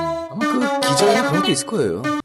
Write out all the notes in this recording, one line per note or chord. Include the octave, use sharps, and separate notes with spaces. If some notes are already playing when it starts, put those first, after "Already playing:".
Already playing: E4
D4
C#4
B3
G3
A3
B3
C#4
D4
F#4
D4